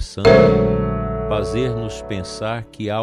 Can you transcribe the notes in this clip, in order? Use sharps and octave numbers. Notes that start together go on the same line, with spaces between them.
A#1 D3 F#3 G#3 A3 A#4 C5 E5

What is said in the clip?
santa fazer-nos pensar que há